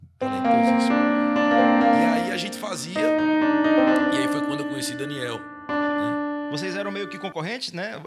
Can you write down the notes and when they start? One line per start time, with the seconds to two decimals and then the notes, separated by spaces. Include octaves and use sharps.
0.21 C4
0.44 A#3
0.67 C4
0.90 D4
1.36 D4
1.51 A#3
1.58 C4
1.81 A#3
2.96 D#4
3.19 D#4
3.41 D4
3.64 D#4
3.77 C4
3.87 D4
5.69 D4